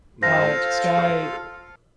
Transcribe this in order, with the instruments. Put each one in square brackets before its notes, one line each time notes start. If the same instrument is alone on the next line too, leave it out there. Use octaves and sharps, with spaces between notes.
[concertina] F4 A4 F5 [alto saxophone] C5 [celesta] A#6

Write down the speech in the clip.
Mount Sky- Trumper.